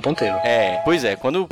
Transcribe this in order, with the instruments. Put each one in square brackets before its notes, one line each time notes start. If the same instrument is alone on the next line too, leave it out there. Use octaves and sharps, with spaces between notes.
[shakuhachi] E5 [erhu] G#5